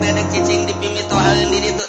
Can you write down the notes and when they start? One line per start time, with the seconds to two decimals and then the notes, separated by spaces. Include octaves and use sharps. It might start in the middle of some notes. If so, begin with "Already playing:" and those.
Already playing: F#1 F#2 F3 D#4 G#4
0.36 F4
1.11 C#2 C#3 G#3 D#4
1.24 F4
1.49 F#4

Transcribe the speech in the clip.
dadek cicing dipimit tohal diri itu